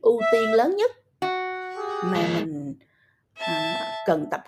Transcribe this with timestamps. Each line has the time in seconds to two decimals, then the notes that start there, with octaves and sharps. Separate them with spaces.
0.20 E5
1.22 F#4
1.76 G4 G#4
2.15 D#2 G#3
3.37 E5 A5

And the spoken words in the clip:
ưu tiên lớn nhất mà mình à, cần tập